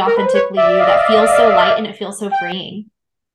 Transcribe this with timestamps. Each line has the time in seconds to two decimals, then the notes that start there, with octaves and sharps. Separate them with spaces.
0.06 A#4
0.16 B4
0.24 C5
0.33 B4 C#5
0.57 D5 E5
0.79 D#5 F5
2.31 G5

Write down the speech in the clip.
authentically you that feels so light and it feels so freeing.